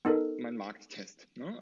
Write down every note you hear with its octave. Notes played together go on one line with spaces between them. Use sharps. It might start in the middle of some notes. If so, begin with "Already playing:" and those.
B3 D#4 A4 A#4